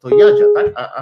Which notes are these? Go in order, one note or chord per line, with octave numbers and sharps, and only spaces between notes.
G#4